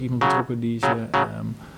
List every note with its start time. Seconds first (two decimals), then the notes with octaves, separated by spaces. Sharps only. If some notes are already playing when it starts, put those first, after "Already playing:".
0.21 C#3 F#3
0.83 C#3 F#3
1.14 C#3 F#3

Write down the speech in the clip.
iemand betrokken die ze um, eh,